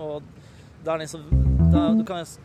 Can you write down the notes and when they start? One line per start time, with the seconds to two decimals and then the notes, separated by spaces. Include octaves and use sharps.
1.32 C2
1.45 C2
1.59 E2
1.75 D4
1.88 A3